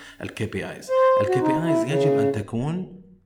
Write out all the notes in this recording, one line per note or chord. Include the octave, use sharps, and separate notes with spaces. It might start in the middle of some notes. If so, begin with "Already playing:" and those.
C5
F#4
D#4
E4
C#3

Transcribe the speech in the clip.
ال KPIs، ال KPIs يجب أن تكون